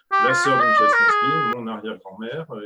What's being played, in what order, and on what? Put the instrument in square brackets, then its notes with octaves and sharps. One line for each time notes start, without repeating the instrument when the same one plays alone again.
[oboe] G4
F4
G4
D#5
D5
A#4
G#4